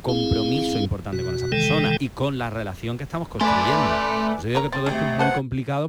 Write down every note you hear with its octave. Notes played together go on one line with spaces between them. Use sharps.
C4 E4 G#4 F5
B2 F#4
C3 D#3 E3 G#3 A4 G5
A3 B4 D5 E5 G#5 C6
A#3 C#5 A#5
C4 G#4 A6
G#1 A3 G4
B4 C5 F#5 A5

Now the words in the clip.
compromiso importante con esa persona y con la relación que estamos construyendo. Pues yo digo que todo esto es muy complicado